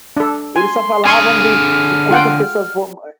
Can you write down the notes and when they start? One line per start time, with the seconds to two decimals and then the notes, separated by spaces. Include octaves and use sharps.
0.17 D4 A4
0.56 G#5 C6
1.05 D3 G#4 G#5 C6 C#6 F6
2.11 F4 F#5 G5